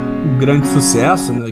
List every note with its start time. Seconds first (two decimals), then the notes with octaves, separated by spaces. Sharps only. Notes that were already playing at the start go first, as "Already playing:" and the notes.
Already playing: B2 G#3 C#4 G#4
0.62 C#3 F#3 C#4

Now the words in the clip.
o grande sucesso, né?